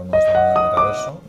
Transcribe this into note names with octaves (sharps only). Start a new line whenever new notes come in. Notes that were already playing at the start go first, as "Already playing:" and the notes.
D#5
F#5
D#6
D6